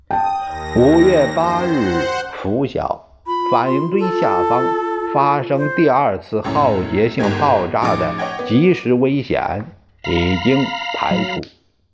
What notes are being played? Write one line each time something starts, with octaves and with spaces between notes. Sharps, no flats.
G5 A5 D#6
D#2 A#6
F#2 C5
C5 F#5
F4 B5
C6
A4
C5
C#2 F#2 A2 C#4
G1 G#2 A#3 D#4 G4 G#6
A1 F3 D#4 G#4 D6
C#5 D#5 F#5 G5 G#6
B3
F5 A#5 B5
F#3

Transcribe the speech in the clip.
五月八日拂晓，反应堆下方发生第二次浩劫性爆炸的及时危险已经排除。